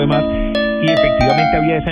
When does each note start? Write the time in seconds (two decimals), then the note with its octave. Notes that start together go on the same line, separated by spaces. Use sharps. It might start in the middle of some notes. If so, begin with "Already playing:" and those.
Already playing: A3 C#4 E4
0.12 D#5
0.55 D5
0.88 E5
0.97 D#5
1.21 G5
1.30 F#5
1.38 F5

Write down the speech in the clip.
demás. Y efectivamente había esa